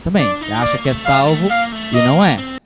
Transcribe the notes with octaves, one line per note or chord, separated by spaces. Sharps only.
D4 D5
D#4
A#3 D5
A3
G3 F5
A3
A#3 F5
A3
A#3 D#5
C4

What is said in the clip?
também, que acha que é salvo e não é.